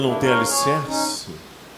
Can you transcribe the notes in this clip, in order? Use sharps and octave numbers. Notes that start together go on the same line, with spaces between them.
A2 C#3 A3 A#3 D4 E4
D4 A#4 C#5 F5 A#5
G#4 C#5
C#4 D#4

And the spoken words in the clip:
não tem alicerce,